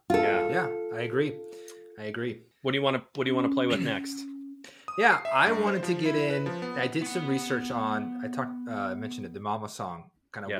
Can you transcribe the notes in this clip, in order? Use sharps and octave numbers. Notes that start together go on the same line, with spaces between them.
F4 A4
C#4
D#6
C7
E5
G2
C5
F3
E4
B4
F3
B3
B3 F#5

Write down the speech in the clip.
Yeah. Yeah, I agree. I agree. What do you want to what do you want to play with next? Yeah, I wanted to get in I did some research on I talked uh, mentioned it the Mama song, kind of yes.